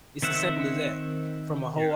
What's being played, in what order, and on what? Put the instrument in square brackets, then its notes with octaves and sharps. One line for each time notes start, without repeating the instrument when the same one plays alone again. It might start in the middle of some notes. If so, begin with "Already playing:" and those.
[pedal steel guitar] D#3 C4 E5 F#5